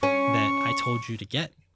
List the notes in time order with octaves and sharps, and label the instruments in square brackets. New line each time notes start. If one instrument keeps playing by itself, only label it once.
[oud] C#4 [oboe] C#6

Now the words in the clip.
that I told you to get.